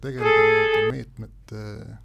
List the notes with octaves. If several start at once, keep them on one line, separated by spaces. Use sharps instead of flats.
G#4 A4